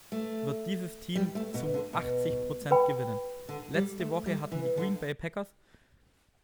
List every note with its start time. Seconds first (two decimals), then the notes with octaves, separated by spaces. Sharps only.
0.12 A3
1.16 G3
1.35 A3
1.54 B2
1.74 D3
1.93 B2
2.71 B4 G5 B5
3.49 D3
3.74 G3
4.00 A3
4.26 G3
4.52 E3
4.77 D3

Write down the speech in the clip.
wird dieses Team zu 80% gewinnen. Letzte Woche hatten die Green Bay Packers,